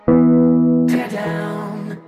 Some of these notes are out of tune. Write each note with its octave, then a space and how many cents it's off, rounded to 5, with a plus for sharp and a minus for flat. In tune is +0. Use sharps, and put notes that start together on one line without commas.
E3 -10 B3 +0